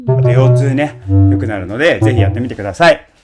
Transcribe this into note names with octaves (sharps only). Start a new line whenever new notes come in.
C3
B2
C3
B2
G2
A2
G2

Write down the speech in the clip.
あと腰痛ね、良くなるので、ぜひやってみてください。